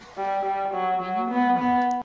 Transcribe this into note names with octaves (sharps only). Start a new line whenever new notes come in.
G3
G3
F#3
F#3
B3
B3